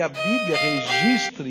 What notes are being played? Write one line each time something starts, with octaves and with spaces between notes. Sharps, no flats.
D#5
D#5 F5
G4 F5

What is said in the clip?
a Bíblia registre